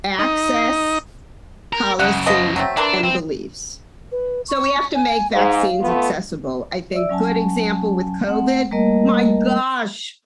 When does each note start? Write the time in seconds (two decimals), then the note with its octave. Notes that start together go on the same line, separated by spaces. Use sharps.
0.19 D#4
1.73 A#4
1.99 F#2 C#3 F#5
2.26 F3 B3 D#5
2.56 F#3 A3 C4
2.77 E3 D4 A#4 C6
3.03 C4
4.12 B4
4.48 C#6
4.95 G#5
5.33 G#2 F5
5.81 A3 B3 F4
6.92 D5 E5 E6
7.09 F#3 C#4 G#5 A5
8.27 A3 C4 F#5
8.71 G3 A3 A#3 A#4 D#5